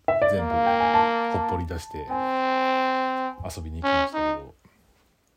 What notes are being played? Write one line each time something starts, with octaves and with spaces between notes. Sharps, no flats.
E5
D5
A#3
F5
G5
G#5
A5
C4 G#5
C#4
D#4